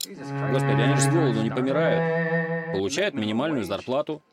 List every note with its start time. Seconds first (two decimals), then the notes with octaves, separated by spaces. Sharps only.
0.20 C#3
1.65 E3